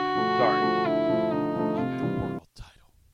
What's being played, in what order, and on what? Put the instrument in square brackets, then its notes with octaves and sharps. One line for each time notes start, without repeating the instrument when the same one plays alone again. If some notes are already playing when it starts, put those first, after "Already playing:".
Already playing: [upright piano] D3 [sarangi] F#4
[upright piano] F3 A3
D3
F3 A3
[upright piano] D3 [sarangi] E4
[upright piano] F3 A3
[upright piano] D3 [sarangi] D#4
[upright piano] F3 A3
[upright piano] C3 [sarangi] F4
[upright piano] E3 G3